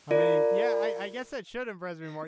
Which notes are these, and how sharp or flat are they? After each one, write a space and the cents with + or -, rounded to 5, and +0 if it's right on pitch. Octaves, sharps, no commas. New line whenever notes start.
F4 +0 A#4 -25 D5 +0